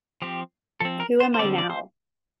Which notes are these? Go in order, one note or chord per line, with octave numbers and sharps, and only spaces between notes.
F3 C4 G4
F3 C4 A4
A#4
C5
C5
D3 G3 C4 D5
D5
C5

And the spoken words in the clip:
who am I now?